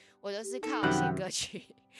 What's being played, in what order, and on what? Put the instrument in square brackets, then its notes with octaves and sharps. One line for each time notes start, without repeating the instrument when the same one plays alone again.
[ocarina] G4
[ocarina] D#4 [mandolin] A4
[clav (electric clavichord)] F#2 C3 [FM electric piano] D#3 F3 [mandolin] G4 F#5 B5